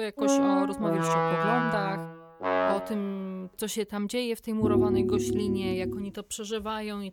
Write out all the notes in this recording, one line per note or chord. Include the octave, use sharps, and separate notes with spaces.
C#4
E3
F#2
C#2 G#2 A#3 B3 E4 F#4